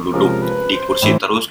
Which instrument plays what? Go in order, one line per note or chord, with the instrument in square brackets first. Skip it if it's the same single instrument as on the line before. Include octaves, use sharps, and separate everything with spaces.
[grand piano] C3 F3 G#3 C#4 [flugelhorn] A#4
[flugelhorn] B4
C5
[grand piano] A2 E3 A3